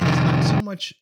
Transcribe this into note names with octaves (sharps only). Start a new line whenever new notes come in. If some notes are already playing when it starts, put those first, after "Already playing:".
F2 C3 D#3